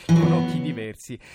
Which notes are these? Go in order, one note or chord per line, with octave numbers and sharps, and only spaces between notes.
E3
F#3
B3